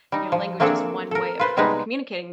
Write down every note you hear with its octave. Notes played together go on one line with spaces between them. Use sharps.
G3 D#4
F3
A3 A#3 C4 D4 G#4 A4
A4 A#4
F4 B4 C5
C3 G3 G#3 B3 D#4 B4